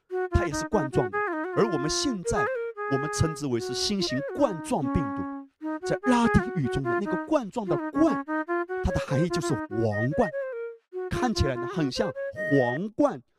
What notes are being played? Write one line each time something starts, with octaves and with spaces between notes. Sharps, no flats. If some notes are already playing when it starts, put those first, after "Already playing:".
F#4
F4
D#4
D#4
F#4
G#4
F4
D#4
F#4
F4
A#4
G#4
C5
A#4
G#4
F4
F#4
F4
D#5
C#5
F#4
D#4
C#4
D#4
F#4
G#4
G#4
F4
F#4
F#4
F4
D#4
F4
D#4
C#4
C#4
D#4
F4
F#4
C#5
C5
F4
F4
D#4
F#4
D#5
C#5
D#5
C#5
C5
A#4
F#4
F4
F4
F4
G#4
F#4
C5
C#5
D#5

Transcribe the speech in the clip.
它也是冠状的，而我们现在我们称之为是新型冠状病毒，在拉丁语中的那个冠状的冠。它的含义就是王冠，看起来呢很像皇冠